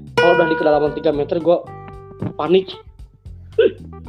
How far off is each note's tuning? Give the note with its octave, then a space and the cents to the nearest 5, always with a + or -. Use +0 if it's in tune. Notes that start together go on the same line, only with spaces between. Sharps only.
B4 -35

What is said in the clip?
kalau udah di kedalaman 3 meter gue panik